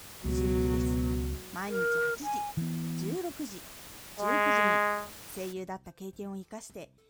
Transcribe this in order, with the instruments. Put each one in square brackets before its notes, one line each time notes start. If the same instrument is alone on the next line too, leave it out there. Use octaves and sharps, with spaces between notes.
[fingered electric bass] C#2 [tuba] B2 [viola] F#3
[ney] A#4
G#5
[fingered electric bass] E3 B3
[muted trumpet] G#3